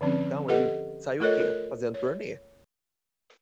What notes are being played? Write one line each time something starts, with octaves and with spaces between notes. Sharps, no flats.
D3 F3 C4 C#4
G4 A4 B4 D#5 F#5
A3 F4 A4 A#4 C#5 D#5
A#4
C#5